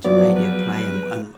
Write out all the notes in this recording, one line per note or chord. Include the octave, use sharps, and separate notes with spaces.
F3 F#3 B3 D5
B4